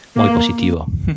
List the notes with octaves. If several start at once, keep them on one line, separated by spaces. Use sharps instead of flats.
A#3